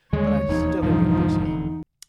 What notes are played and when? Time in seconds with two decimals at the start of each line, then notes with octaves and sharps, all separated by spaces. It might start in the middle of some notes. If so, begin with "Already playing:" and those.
0.13 D#2 D3 G3 G#3 C#5
0.49 E1 D#2 F3 D#4
0.82 B1 E2 G2 D3 F3
1.41 F1 D3